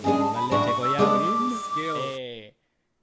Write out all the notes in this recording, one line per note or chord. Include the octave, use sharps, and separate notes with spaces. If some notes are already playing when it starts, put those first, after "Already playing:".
C#3 G#3 D4 G#4 G#5
A5
B5
A2 G#3 D4 F#4 C#6
C#6
E6
G#3 B3 D4 G#4 D6